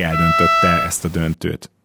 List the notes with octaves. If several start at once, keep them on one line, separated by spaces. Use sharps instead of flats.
E5